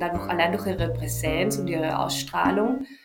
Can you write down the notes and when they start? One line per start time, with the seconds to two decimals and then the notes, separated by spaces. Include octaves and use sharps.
0.15 G2
0.79 A#1
1.26 C#3
2.45 C#4